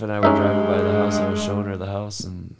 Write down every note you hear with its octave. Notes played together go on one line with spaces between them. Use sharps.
G2 G#3 C#4 D#4 E5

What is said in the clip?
and I were driving by the house. I was showing her the house, and